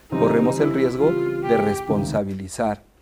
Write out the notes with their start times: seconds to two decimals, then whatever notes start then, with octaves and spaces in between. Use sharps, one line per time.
0.12 C#3 E3 G3 C4 D#4
0.56 E4
1.00 C#3 E3 G3 C4 F4
1.43 G4
1.88 C#2 C3 D#3 G3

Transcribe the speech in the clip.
corremos el riesgo de responsabilizar